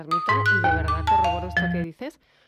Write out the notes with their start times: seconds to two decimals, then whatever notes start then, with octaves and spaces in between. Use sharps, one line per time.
0.11 D#6
0.29 G#2
0.46 F#6
0.64 D#2
0.88 D6
1.07 A5
1.24 F5
1.57 F3